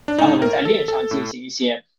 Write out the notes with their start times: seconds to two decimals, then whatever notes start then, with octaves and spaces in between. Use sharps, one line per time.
0.08 D4
0.19 A2 D#4
0.42 A#4
0.65 A4
0.88 A4
1.11 A2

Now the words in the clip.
然后呢，在链上进行一些